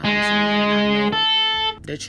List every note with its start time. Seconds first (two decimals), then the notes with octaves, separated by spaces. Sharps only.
0.05 G#3
1.13 A4